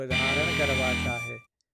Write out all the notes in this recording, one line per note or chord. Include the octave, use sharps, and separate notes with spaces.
E2 G#3 D6